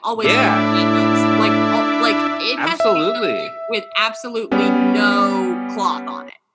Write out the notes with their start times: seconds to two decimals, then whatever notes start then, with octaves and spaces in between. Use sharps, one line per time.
0.24 A2 D4 E4
2.80 E5
4.51 G3 B3 C#4